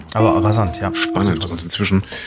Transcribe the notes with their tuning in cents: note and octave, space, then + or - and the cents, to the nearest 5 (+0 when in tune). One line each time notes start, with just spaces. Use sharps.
E4 +0 F5 +5